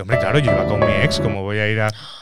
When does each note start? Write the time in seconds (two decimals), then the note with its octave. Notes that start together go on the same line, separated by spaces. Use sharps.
0.12 E1 D5 E5
0.47 D2 C#3 E3 G3 D5 E5
0.74 D5
0.82 E1 C#5 D#5
1.18 C#3 E3 G3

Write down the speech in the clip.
Hombre, claro, yo iba con mi ex, ¿cómo voy a ir a...?